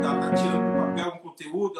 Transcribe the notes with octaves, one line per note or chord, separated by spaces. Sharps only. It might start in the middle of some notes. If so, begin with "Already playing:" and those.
Already playing: F#3 A#3 C#4 F#4
F#4
F#3
A#3
C#4